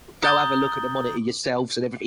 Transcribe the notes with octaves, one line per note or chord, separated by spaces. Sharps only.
A#5 D#6 F#6 G6 A6 G7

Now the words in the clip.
go have a look at the monitor yourselves and everything.